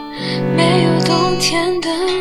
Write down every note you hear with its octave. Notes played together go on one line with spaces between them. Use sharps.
C#3 F#3 B3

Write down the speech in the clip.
没有冬天的